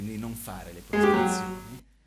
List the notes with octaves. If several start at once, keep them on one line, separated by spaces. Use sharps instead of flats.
G#3
G4
F#3